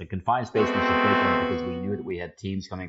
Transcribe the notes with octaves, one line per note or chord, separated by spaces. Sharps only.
G#3 A3 B3 C4 F#4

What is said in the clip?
And confined space was the big one because we knew that we had teams coming